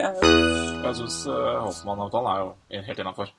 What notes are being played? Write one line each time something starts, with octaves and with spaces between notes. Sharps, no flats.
E2 D#6 F#6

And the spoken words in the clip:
Jeg, Jeg syns uh, Hoffmann-avtalen er jo helt innafor.